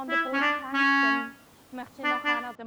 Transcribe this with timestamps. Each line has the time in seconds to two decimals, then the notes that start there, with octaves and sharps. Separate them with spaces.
0.09 E4
0.33 C#4
0.41 D4
0.74 C#4
2.04 D4
2.25 D4